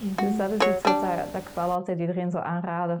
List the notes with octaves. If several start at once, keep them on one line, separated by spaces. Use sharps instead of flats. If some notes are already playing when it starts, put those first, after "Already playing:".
F#4
F#3 C#5
G3 D4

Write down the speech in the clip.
Mhm. Dus dat is iets wat dat, dat ik wel altijd iedereen zou aanraden.